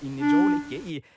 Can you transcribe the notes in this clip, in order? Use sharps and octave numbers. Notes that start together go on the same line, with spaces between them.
D4